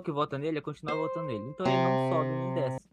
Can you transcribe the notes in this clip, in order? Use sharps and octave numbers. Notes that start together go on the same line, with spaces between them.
C5
C3